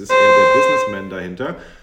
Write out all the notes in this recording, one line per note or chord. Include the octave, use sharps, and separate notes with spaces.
C5